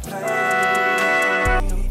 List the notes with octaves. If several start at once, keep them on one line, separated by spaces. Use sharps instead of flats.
B3 F#4 E5